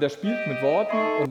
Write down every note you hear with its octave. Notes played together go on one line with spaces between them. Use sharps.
G4 D#5
D#4 G#4 A4 E5 C6 C#6